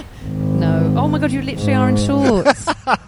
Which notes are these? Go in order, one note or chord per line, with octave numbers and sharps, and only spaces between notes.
G#1
G#2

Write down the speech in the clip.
no. Oh my god, you literally are in shorts.